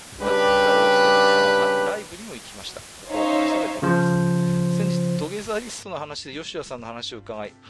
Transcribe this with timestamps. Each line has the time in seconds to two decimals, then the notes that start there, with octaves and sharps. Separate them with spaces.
0.21 C#3 G3 D4 G4 B4
3.09 C#4 D#4 C5 C#5 E5 F5
3.82 C#3 F3 C5